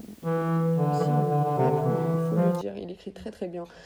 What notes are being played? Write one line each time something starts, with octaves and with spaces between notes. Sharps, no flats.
E3
D3
E3
D3
D3
D3
C3
D3
E3
F3